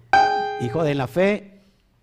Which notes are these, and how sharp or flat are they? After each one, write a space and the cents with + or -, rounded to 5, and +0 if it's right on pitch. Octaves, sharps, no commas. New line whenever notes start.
G#4 +0 G5 +0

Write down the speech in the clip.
Hijo de la fe,